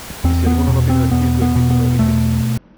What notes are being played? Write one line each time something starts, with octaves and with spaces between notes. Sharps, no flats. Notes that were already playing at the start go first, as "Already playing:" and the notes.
E2 C4
B3
B2
C4
E2 B3
B3
B2
B3
E2 A3